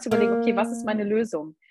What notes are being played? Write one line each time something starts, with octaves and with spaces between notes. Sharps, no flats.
A#3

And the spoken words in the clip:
zu überlegen, okay, was ist meine Lösung?